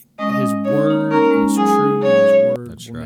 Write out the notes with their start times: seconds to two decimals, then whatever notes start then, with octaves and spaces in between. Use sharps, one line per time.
0.19 G#3 C#4 D#5
0.65 D#4 C#5
0.90 A#3 D#4
1.11 C#4 A#4
1.21 A#3
1.30 G#3 C#4
1.56 F#3 G#4
2.02 F#3 C#5